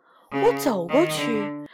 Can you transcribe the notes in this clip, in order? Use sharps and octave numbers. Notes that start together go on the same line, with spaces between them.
C#3
D#3
D3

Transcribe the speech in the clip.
我走过去，